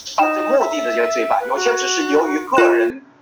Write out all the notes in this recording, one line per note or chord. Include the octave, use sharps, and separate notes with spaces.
D#4 E7
E5
B4
F#4
F4 D#5 F#6 E7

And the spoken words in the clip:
犯罪目的的这些罪犯，有些只是由于个人